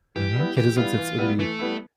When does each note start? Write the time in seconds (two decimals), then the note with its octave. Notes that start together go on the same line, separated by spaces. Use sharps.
0.16 E3 G4
0.36 G3 B3 E4
0.57 E3 G4
0.77 G3 B3 E4 F4
0.97 E3
1.18 G3 B3 E4
1.39 E3 A3
1.59 G3 B3 E4